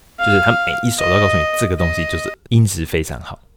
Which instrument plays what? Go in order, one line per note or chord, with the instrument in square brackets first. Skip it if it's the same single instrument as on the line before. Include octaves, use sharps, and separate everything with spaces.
[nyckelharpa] F5
D#5
D#5